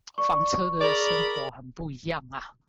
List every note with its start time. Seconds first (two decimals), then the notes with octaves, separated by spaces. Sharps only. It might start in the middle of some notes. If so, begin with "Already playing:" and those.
0.18 D5 C#6
0.81 G#4 A#4 D5 B5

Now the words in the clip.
房车的生活很不一样啊。